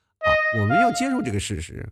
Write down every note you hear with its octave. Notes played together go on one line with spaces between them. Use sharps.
D#5
F5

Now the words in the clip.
啊，我们要接受这个事实。